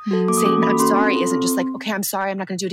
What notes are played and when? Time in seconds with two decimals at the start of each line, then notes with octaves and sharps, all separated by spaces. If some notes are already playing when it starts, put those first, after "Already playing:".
Already playing: D#6
0.11 F#4 A4
0.28 A#3 D6
0.37 D#6
0.45 C#4 F#4 A4 D6
0.63 A#3 B5
0.80 C#4 F#4 A4 C6
0.97 C4
1.14 F4 A4
1.31 C4